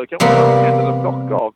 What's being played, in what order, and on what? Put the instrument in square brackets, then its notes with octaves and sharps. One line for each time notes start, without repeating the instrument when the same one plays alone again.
[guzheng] C3 G3 A#3 B3